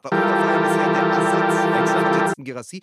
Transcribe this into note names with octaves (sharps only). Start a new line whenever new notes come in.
E3 G3 F4 G4 A4 A#4